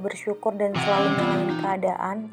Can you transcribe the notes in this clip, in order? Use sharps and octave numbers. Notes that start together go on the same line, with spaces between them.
C3 E3 F#5
C#4
E3 B3 F4
D#4